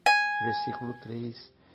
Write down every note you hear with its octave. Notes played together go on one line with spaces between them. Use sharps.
G#5